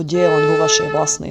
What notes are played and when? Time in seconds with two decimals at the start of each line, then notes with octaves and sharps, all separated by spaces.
0.19 A4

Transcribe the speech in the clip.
deje len vo vašej vlastnej